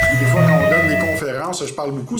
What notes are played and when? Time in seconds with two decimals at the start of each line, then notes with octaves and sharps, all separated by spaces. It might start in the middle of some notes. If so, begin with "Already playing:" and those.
Already playing: E5
0.13 B2
0.37 E3 D#5
0.48 D#5
0.60 F#2 D#5
0.72 E5
0.83 F#3 E5